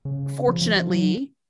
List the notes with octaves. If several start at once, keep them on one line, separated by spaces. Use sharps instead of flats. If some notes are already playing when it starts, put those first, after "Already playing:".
C#3
F3
F3
F3
F#3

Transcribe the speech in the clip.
fortunately,